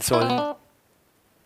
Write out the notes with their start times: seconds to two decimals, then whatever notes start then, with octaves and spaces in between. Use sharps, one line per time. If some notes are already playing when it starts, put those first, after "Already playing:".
0.13 E4
0.22 C4
0.30 B3
0.38 D4